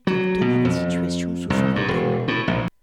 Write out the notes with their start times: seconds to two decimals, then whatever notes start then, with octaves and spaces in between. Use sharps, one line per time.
0.07 F#3
0.41 B2
0.65 F2
1.50 C2
1.76 G2
1.88 E1
2.28 A2
2.48 A#1